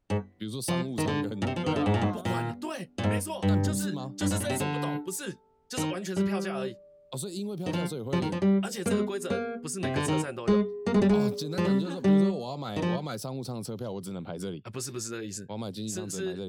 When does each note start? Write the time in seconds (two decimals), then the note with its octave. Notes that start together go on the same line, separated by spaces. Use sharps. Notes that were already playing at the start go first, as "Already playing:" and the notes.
0.10 G#2
0.68 F3
0.98 D#3
1.08 D3
1.42 A#2
1.47 C3
1.56 F3
1.66 D#3
1.76 D3
1.86 G#2
1.94 A#2
2.02 G#2
2.25 A#2
2.98 A#2
3.04 G#2
3.42 G2
4.21 G2
4.31 G#2
4.40 A#2
4.50 C3
4.60 D3
5.77 D#3
6.16 G3
7.66 D#3
7.73 F3
8.13 F3
8.22 D#3
8.32 F3
8.42 G3
8.86 A#3
8.91 G#3
9.30 A#3
9.83 C3
9.96 D3
10.08 D#3
10.48 G#3
10.86 A#3
10.94 G#3
11.02 G3
11.09 G#3
11.58 F3
11.65 G3
12.04 G3
12.76 D#3
12.82 F3